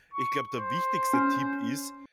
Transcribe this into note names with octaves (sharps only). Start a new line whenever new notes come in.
C#6
C5
C#4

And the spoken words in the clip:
Ich glaube, der wichtigste Tipp ist,